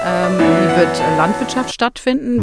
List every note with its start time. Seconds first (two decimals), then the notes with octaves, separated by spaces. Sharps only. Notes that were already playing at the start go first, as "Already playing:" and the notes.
Already playing: E5
0.09 D5
0.24 D5
0.39 F#2 E3 B3 E4 E5
0.69 F#5
0.99 A5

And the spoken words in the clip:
Ähm, wie wird Landwirtschaft stattfinden?